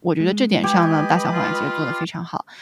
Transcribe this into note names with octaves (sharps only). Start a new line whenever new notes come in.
G#3
G4 B4 D#5 G#5
F4